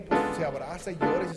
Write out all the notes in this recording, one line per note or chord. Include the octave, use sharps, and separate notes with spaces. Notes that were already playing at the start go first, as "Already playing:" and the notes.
G#3 B3 D4 F4 A4
G#3 B3 D4 F4 A4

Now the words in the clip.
pues se abraza y llora y se